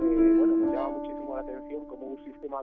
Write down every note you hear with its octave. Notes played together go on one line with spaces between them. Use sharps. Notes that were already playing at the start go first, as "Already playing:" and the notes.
Already playing: E4 F4
E4
D4